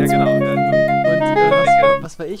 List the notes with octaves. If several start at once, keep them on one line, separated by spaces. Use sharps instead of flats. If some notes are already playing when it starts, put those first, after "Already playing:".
Already playing: C#3 G#3 C#4 F4
F5
D#5
C#5
F5
D#5
F5
D#5
D#4
G#4
C#5
F5
C#5